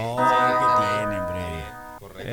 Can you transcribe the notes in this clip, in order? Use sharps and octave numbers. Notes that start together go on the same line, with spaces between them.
B3 D#4